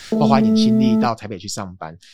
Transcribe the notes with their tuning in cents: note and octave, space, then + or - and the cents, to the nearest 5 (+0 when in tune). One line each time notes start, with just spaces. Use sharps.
A3 -5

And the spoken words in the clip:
或花一点心力到台北去上班，